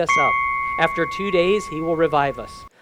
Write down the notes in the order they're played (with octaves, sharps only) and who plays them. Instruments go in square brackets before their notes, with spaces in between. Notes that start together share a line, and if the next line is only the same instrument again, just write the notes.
[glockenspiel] C#6 C7 C#7